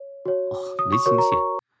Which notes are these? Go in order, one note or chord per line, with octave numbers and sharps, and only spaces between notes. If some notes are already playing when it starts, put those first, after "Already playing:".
Already playing: C#5
F#4 C#5
D#6
C#6
F#4 A#4 C#5 C#6
A#5
C#6